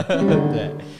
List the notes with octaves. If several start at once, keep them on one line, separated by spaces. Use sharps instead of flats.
C#4
G3
D#3
D3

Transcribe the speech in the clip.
对，